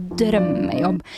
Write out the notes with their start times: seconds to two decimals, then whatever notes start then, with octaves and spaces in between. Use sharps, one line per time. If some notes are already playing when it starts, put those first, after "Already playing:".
0.11 F2
0.37 G2 D5
0.63 D3
0.76 D#5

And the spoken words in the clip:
drømmejobb.